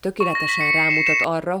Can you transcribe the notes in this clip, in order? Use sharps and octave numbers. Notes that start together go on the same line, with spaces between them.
C#6
A#6
B6
C#7
C7
E7
E7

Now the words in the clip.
tökéletesen rámutat arra,